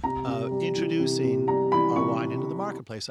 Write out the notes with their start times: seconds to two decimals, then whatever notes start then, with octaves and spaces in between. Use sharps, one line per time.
0.03 C3 A#5
0.27 C3
0.51 G3
0.75 E3
0.99 C3
1.23 C3
1.47 G3 A#5
1.71 E3 B5
1.95 C3 C#6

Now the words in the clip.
uh, introducing our wine into the marketplace.